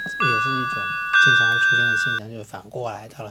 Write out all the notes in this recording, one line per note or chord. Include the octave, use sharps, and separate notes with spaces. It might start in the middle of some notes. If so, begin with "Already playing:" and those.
Already playing: G#6
D6 F#6
D6 F#6 G6
G6